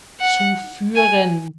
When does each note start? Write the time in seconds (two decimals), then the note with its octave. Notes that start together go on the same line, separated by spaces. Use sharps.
0.20 F#5
0.96 G#5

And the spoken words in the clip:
zu führen.